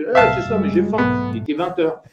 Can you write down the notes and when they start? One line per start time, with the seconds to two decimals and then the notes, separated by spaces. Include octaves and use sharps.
0.15 C2 A2 C3 E5 F5 A5
0.48 F#1 G3 G#3
0.98 B1 G#2 A3 B3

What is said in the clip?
Eh, c'est ça, mais j'ai faim. Il était 20 h